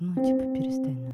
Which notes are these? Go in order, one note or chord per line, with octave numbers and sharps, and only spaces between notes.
C4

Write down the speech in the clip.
ну, типа, перестань, ну,